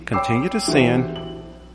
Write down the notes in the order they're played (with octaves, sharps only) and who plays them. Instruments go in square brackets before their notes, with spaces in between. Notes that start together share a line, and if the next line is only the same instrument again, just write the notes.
[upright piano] C#5 G5 B5 D6 E6 C7
E3 F#4 G4 C5
F#7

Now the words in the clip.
continue to sin